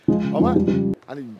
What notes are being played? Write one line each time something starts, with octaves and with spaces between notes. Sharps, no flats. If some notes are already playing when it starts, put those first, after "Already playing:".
F3 G#3
C#3
F2 F3 G#3
F3 G3
G3
C#3